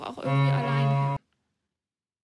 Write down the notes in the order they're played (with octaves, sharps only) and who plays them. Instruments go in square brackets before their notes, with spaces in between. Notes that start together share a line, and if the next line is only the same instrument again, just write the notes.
[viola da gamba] C#3
C#3